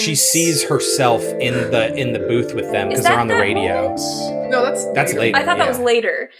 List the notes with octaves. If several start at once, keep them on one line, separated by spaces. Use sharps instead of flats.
C5
B4
E4 F4 A4
E4 G4 B4
E4 F4 A4
E4 G4 B4
E3 A4 C5
A3 B4 D5
F2 A4 C5
E3
D3
D5
D3 C5
D3 G4 B4
G4
D3 F4 A4
D4 F4 A4
D4 G4 B4
F5
A3 C5 E5
G4
F2
A3
A3 E5 G5
A3 D5 F5
G5
E4 D5 F5
E4
D3
A3
D5
D4 C5 E5
A3 B4 D5
E5
G4 B4 D5
G4
G3
D3
G2
D3
B3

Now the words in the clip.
She sees herself in the in the booth with them because they're on the that radio. No, that's That's later. I thought that was later.